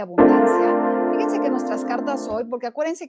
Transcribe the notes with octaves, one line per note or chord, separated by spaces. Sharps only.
A3 C4 D4 F4 A#4